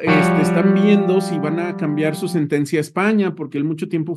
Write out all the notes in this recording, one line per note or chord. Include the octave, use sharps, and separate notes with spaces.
F3 G3 F#4 C#5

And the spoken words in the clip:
este, están viendo si van a cambiar su sentencia a España, porque él mucho tiempo